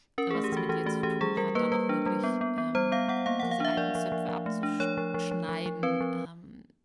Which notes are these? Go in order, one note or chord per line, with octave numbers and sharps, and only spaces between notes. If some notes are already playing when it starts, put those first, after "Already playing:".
C#4 A#4
G#4
A3
G4
E3 F#4
E3 G4
A3 F#4
E3 G4
G3 G#4
G3 A#4
A#3 B4
G3 B4
D4
G3
B3
B3
B3
G3 C5
B3 F5
B3 F#5
A#3 F5
F#5
F3
F5
D4 E5
F3 D5
F3
F3
F3
A3
D4
F3 C#5
F3
F3
F3
F3
F3
C4 B4
F3